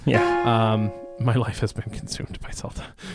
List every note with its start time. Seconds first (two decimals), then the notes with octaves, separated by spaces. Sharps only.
0.14 F4 C#5 G#5